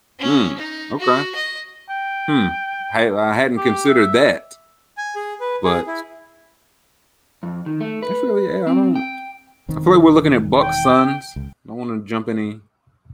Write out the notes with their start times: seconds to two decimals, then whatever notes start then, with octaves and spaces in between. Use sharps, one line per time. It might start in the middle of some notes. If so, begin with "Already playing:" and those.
0.19 C#4
0.58 D#4
0.99 F#4
1.35 D#5
1.90 G5
3.57 G4
3.89 E5
4.97 G#5
5.16 G#4
5.40 B4
5.64 G#4
5.87 E4
7.43 F2
7.66 D#3
7.80 A3
8.02 B4
8.67 C4
8.96 G5
9.69 E1 D#3 C4
10.60 G5
11.36 C#2